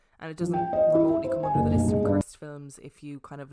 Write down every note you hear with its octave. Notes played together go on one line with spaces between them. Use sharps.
F3
G5
D#5
E4
E5
C5
G#5
F#1
B1
G#3
G2